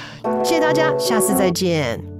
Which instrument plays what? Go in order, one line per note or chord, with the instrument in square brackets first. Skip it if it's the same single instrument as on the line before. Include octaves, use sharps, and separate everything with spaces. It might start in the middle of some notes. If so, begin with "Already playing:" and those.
[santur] A3 B3 F#4
E5
[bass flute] C#3
[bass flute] F#4 [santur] C#5
[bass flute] C4 [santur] F#4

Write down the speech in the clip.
谢谢大家，下次再见。